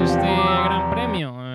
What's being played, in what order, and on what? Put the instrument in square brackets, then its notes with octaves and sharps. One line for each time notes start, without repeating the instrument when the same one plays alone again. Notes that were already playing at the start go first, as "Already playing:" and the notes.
Already playing: [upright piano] E2 C3 F3 C4
[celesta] F5
G5
A#5
D6
E6
C6
A#5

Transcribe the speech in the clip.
este gran premio?